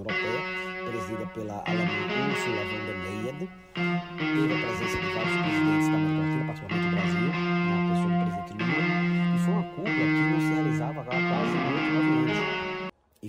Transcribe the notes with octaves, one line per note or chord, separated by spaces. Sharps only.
F#3
F3
F#3
G#3
F#3
F3
D#3
F#3
F#3
F#3
F#3
F3
D#3
F3
F#3
F3
F3
F3
D#3
F3
D#3
F3
G#2
A#2
C3
C#3
D#3
G#3
F#3